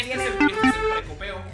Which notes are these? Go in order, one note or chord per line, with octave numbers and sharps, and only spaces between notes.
G4
D4
A4
C4